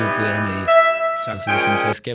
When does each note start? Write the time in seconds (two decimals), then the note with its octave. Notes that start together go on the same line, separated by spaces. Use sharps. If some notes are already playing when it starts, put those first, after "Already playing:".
Already playing: E3 G3 B3 D#4
0.67 E5
1.47 A#2 F3 G#3 C#4 G5